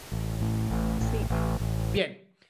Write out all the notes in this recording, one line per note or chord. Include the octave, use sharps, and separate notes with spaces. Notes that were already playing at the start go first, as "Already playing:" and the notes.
A1
A2
A1
A1
A1
A1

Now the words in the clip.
sí, Bien,